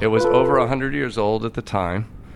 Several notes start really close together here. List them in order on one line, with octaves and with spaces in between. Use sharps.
B4 F4 A4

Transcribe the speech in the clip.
It was over hundred years old at the time.